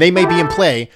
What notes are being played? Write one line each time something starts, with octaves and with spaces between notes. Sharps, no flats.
E4
G4
A4